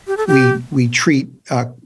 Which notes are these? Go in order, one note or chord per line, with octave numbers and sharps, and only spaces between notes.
G4
A4
G4